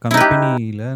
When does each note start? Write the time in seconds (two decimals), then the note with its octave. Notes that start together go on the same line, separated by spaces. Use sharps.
0.11 E4
0.14 D#4
0.17 B4
0.20 G4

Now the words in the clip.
கம்பெனியில்